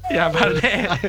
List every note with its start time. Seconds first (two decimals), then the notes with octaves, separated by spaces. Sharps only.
0.04 F#5
0.09 E5
0.33 B4
0.42 A#4